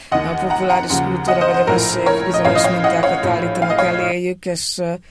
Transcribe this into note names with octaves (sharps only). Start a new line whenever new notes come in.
D#2 D#3 D#5 F#5
F#5 A#5
F#5 A#5
D#2 C#3 F3
D#5 F#5
C5 D#5
C5
A#1 A2 F3 A#4
A#4 C#5
D#5
A1 A2 F3 C#5 F5
D#5
C#5 F5
D#5 F#5
C#5 F5
A#1 A2 F3
F5
D#5
C#5 F5